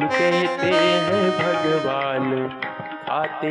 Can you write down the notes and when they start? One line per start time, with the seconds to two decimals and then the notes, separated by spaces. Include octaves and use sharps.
0.10 C4
0.31 C4
0.44 C4
0.58 C#4
0.71 D#4
1.11 D#4